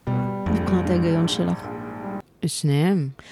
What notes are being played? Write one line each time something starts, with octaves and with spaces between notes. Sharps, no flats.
B2 G3
A#1 F2
G#2
A#1
A#1
G3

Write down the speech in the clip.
מבחינת ההיגיון שלך? שניהם.